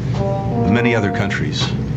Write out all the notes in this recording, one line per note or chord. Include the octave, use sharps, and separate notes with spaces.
G3
A#3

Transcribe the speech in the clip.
the many other countries